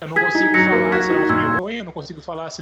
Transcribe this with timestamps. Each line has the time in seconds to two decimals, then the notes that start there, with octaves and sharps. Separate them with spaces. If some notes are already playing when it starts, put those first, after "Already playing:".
0.16 G#4 G#6 B6
0.35 D#4
0.54 F#3 A#6 C#7
0.72 A#3
0.92 F#4 G#6 B6
1.10 D#4
1.29 A#2 E6 G#6